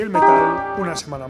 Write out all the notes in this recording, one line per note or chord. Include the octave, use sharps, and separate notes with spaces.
D#4
G4
C#4
D5